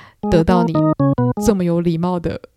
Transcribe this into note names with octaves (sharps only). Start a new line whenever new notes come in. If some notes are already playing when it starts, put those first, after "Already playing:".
G#3
A#3
D#3 D#4
C#3 C#4
B2 B3
G#3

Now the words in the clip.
得到你这么有礼貌的